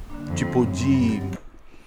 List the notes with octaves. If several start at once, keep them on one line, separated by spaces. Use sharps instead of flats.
D3 G3 A#3 D4
F2 D3
G3 C4
F#2 D3
G3 C4
G2
D#3 F#3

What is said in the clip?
Tipo, de.